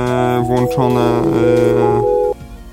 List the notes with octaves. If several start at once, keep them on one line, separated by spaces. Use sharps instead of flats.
E5
E4 F#5
E4
B4
G#4
E4
E4
B4
G#4
F#4 G#5
B4